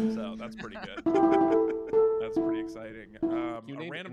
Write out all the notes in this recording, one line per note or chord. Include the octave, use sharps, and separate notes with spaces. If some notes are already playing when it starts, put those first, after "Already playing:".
Already playing: A3
E4
G4
E4
G4
E4
A4
A4
E4
E4